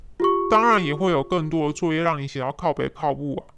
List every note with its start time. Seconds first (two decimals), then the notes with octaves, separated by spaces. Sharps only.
0.20 F4 G4 C#6